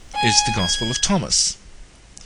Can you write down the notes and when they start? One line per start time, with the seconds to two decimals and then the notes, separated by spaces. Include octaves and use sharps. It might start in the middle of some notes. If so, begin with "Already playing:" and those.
0.15 G#5
0.59 G#6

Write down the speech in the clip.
is the Gospel of Thomas?